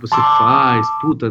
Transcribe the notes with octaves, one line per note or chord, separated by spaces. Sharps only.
A5 C6 D6 E6